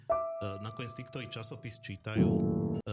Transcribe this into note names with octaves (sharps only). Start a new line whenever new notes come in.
E5 D6
D#1 F#2 A2